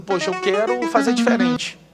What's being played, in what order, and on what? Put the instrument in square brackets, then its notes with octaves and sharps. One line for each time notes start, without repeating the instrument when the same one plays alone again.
[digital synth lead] C#4
D#4
F#4
F#4
G#4
F#4
E4
C#4
B3
A#3
A#3
B3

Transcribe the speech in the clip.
Poxa, eu quero fazer diferente.